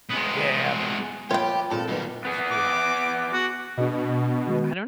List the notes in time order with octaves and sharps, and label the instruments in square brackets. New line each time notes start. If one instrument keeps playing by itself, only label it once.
[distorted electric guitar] G#3 B3
[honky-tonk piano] A#1 [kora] F4 B4 [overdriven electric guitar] G4 [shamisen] C#5 G5
[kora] A#2 [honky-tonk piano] G#3 C4 G#4 [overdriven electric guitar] A4
[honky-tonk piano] B1 B3 [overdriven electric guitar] G2 D#3
[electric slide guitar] B3 G#4
[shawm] D6
F#4
[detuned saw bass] B2 [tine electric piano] D4 G#4 D#5
[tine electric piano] D#3 G#3 F#4